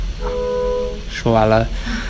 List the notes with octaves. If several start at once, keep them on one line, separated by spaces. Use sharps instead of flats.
G#3 B4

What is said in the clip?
啊，说完了